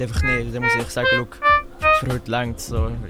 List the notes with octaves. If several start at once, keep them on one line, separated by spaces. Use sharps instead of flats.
G#4
A#4
C5
D5
D#5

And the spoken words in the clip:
einfach nicht. Dann muss ich sagen, schau, für heute längt so.